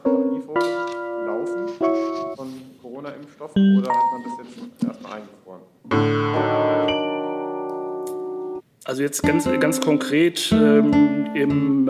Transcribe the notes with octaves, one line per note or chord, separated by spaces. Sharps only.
C4 C#4 A#4 B4 C#5
F4 D5 B5 F6
E4 F#4 C#5 E5 C#6
G3
A#5
A2 D3
D#3 F#3 D4
D7 F#7
D4
C4
A3
D4
D3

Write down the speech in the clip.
noch Lieferungen laufen von Corona-Impfstoffen oder hat man das jetzt erstmal eingefroren? Also jetzt ganz, ganz konkret, ähm, im